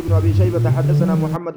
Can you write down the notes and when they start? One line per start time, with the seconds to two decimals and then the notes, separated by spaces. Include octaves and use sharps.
0.08 G2
0.22 G2
0.33 G2
0.44 A2
0.54 A#2
0.69 C3
0.84 D3
1.00 F#3
1.15 D#3